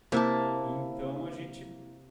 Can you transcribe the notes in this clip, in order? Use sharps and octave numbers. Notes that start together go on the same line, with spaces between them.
C3 A#3 E4 A5